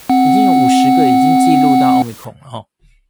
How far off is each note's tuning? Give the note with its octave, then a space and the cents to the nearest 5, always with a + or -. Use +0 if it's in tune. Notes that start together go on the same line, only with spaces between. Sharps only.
C4 +5 F#5 +0